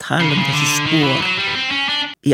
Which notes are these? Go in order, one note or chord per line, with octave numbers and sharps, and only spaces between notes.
C#3
D3
C#3
D3
D#3
E3
F#3
G3
B3
C4
C#4
D4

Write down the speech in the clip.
tala um þessi spór í